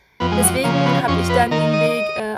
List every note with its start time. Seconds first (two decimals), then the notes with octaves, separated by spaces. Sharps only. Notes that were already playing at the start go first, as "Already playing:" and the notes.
0.20 F2 B3
0.32 G#3
0.43 F#3
0.64 C#3 F3 A#3
0.86 B3
1.08 F2 C#4
1.30 B4
1.51 D#3 A#4
1.73 D#5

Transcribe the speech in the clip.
Deswegen habe ich dann den Weg äh,